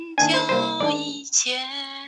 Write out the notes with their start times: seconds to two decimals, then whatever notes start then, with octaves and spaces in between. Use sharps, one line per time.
0.18 D#3 A#3 D4 G#5
0.34 C5
0.49 C3 G3 A#3 C5
0.80 D#3 G#3 D4 D5